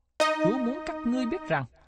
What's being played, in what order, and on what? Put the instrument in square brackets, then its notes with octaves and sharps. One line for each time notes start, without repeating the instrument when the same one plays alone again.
[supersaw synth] D#4 D#5